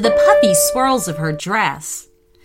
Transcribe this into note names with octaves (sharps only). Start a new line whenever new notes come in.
D5